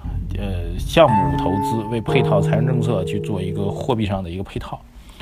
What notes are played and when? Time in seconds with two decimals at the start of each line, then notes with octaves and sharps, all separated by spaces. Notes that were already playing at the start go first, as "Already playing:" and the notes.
0.04 F#1 F2
0.77 D3
1.08 C#3 A5
1.25 D#4
2.08 D#3 F4 G#4 A#4